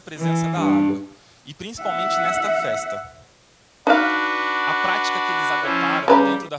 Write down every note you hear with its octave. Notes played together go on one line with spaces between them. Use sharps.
E3
G2
E5 F#5
D4 D#4 F#4 B4 F5
F3 C#4 E4
C#3 G3 B4 A#5